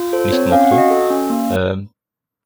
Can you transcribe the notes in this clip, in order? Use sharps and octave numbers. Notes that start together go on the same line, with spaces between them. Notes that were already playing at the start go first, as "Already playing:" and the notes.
Already playing: F4
A4 C5
C4 C#5
C#4 F5
F#5
F#4
D#5
A4
C#4
A#3